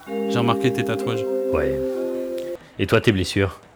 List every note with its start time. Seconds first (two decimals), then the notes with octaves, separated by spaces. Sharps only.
0.06 G#3 C#4 G4 A#4 F5
1.00 C4 G4 C5
1.93 F4 C5 D#5